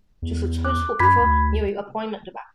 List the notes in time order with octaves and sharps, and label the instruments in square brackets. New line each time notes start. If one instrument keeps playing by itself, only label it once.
[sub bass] E2
[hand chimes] D6 F#6
[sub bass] F#2 [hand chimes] B5 G#6 B6
[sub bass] D2